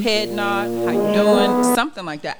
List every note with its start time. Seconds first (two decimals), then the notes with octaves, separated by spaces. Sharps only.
0.14 A#2
0.93 G#3
1.32 B3